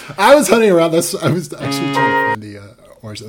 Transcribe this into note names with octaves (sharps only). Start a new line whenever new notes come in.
C#3 G#4
A#4 C5 A#5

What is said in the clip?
I was hunting around. this I was actually trying to find the uh, origin.